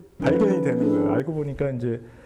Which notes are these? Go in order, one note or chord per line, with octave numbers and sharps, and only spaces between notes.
F3 C#4 D#4 A4 B4
C4 D4 E4 G#4 A4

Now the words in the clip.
발견이 되는 거예요. 알고 보니까 이제